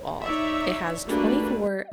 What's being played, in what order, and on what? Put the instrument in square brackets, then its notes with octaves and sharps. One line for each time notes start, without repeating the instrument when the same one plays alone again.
[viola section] D#4 C#5 D5 E5
G3 A3 A#3 D4 F#4 B4